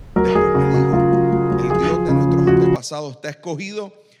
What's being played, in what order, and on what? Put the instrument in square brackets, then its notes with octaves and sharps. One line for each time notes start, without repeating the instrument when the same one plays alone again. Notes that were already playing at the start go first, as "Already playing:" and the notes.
[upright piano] F#3 A#4
F#3 G#4
C#3 F#4
C#3 F#4
F#3 F4
F#3
F#3
F#3
F3 G#4
F3
C#3
F3
F3 F#4